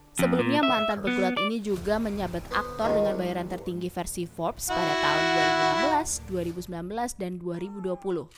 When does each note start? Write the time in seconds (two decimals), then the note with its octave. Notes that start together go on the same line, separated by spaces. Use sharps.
0.19 F2
0.39 A#2
0.63 E5
1.07 B3
1.37 D5
2.51 B3 C5
2.84 C#2 G2 D#3 G#3
3.10 C2
4.70 E4 F#4 F#5